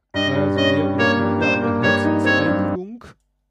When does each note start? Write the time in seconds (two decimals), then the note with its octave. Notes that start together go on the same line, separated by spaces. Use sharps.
0.14 G2 D#5
0.35 G2
0.56 C#4 D#5
0.77 G3
0.98 A#3 C#5
1.19 G2
1.41 G2 C5
1.62 A#3
1.82 G2 C#5
2.04 D#4
2.25 C4 C#5
2.46 G2